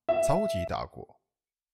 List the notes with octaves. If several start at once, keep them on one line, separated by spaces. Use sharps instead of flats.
E5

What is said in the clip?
超级大国。